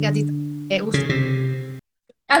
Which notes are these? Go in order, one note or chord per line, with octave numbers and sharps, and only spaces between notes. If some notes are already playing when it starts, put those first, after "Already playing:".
Already playing: D3
C#3
C3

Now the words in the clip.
que a ti te gusta. Ah,